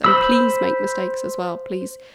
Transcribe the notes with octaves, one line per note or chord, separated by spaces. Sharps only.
C5 B5 E6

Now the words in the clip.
and please make mistakes as well. Please